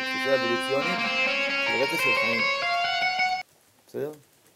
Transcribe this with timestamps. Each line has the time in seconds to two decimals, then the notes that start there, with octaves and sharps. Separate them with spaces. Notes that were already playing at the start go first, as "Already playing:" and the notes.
Already playing: C4
0.82 A#3
0.99 A#3
1.04 C4
1.27 C#4
1.50 C#4
1.67 A#4
1.83 A#4
2.00 C5
2.17 C#5
2.33 C5
2.40 C#5
2.63 F5
2.85 F#5
3.02 F#5
3.19 F#5